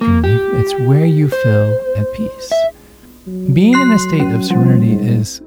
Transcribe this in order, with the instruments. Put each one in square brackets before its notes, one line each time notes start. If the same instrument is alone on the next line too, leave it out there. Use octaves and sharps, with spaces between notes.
[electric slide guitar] A#3
G4
C5
E5
[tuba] F#3
[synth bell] C6 F#6 C7
C#4
[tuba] F3 [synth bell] G3
[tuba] G#2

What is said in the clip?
dreamy. It's where you feel at peace. Being in a state of serenity is